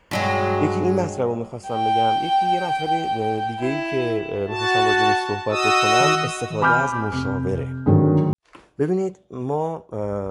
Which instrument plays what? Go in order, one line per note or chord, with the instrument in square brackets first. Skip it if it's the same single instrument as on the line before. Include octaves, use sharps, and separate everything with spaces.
[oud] G2 F#3 G#3
[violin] G5
E4
[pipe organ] F#4 A5
F#4 D#5 D#6 E6
[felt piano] G#5 B5 D6 F6 G6
F1
G#2 D3 D#3 F#3 A3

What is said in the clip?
یکی این مطلب رو می‌خواستم بگم یکی یه مطلب دیگه ای که می‌خواستم راجبش صحبت بکنم استفاده از مشاوره. ببینید ما